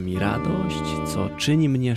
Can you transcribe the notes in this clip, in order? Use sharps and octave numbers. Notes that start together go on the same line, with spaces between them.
D#2 D4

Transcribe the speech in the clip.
mi radość, co czyni mnie